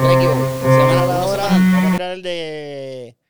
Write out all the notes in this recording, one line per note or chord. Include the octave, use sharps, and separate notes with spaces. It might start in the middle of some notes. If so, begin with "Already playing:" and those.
Already playing: C3
C3
F#3